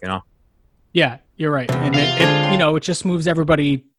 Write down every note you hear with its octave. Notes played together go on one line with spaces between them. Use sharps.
E2 G2 C3
F4 F5
D3 G#3 D4 G#4 A4 C5
C#5 G5 A5 C6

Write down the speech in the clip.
You know. Yeah, you're right, and it, it you know it just moves everybody